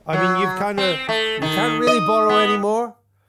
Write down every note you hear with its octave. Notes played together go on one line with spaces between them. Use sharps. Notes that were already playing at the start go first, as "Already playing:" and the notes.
F#3
C4
A3
D#3
D#5
B3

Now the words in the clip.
I mean, you've kind of you can't really borrow anymore,